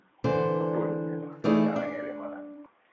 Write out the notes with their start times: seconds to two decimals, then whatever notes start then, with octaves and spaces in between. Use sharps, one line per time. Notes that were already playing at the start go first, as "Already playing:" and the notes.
0.24 D3 E3 D4 C5
1.44 E3 A3 D#4 E4 G#4 D5
1.76 D4